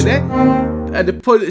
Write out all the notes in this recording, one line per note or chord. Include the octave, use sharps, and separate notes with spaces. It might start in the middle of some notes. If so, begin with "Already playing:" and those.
Already playing: F2 C3
D#2 C4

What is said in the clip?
canım. hani pol,